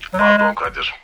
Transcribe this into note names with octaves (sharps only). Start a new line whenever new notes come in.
F#3
G#3
G#3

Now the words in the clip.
Pardon Kadir.